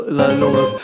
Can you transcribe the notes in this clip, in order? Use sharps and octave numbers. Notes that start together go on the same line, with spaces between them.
C4
C#4
C5
C#5
C5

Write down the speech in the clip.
när, någon,